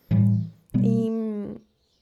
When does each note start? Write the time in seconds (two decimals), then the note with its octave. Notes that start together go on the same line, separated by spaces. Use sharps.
0.11 A2 E3 G3
0.74 B2 G3 B3